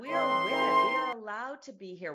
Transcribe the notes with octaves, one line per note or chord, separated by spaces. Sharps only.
A2 E3 C4 D#4 C6
A2 E3 C4 D#4